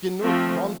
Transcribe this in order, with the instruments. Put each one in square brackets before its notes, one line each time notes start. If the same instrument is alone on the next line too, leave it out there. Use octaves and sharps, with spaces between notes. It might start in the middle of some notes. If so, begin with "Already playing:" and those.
[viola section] F3 A3 C4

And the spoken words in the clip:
genug? Wann